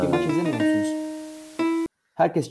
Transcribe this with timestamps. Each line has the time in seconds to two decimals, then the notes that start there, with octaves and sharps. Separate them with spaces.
0.13 F4
0.29 E4
0.46 D#4
0.53 D4
0.60 D#4
1.59 E4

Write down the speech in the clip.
ki. Ee. Maç izlemiyor musunuz? Herkes